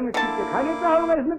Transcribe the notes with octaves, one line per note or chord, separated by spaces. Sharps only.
D3 A#3 E4 A5 D6